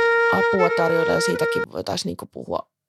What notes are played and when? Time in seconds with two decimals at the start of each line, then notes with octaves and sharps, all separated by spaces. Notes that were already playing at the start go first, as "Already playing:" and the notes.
Already playing: A#4
0.58 A4
0.69 A#4
1.34 B4
1.38 A#4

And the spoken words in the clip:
apua tarjoilla ja siitäkin voitaisiin niin kuin puhua